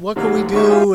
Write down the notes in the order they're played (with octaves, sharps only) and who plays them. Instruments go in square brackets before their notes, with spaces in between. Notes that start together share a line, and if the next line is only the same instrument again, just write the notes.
[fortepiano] C3 D#3 F#3 G3 A#3
D2 A3
F#2 D#4 G4 C#5 E5 C#6
F4 G4 E5 F5 G5 G#5